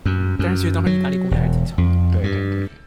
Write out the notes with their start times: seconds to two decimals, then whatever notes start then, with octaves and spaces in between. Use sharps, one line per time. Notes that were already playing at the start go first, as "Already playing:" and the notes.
0.06 F#2
0.39 F#2
0.86 F#3
1.31 E1
1.78 F2
2.24 G2